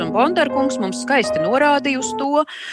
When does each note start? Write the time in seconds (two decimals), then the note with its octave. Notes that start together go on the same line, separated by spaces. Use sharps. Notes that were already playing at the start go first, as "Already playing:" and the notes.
Already playing: B2 G#3 B3
0.50 C5
1.24 D#5
1.99 A4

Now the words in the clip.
Un Bondarkungs mums skaisti norādīja uz to,